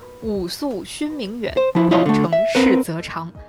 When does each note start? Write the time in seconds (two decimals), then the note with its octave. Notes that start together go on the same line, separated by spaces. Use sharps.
1.57 C5
1.75 F3 E4
1.91 E4 F4 C#5 D#5
2.06 D3 A3
2.33 E5
2.55 C4 A#4 B4